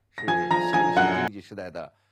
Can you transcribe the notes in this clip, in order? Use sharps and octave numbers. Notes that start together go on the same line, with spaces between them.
A#6
F3 G#5 G#6
F3 A#5 A#6
F3 G#5 G#6
F#2 F#5 F#6